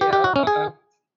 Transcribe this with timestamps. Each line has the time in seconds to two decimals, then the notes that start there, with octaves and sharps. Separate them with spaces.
0.01 G4
0.13 G4
0.24 F#4
0.36 C#4
0.47 G#4